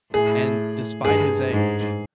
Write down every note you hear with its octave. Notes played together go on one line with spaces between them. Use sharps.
A2 G#4
G2 G#4
G#2